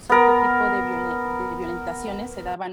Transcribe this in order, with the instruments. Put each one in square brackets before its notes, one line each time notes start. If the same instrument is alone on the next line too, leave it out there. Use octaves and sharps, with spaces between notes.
[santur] B3 A#4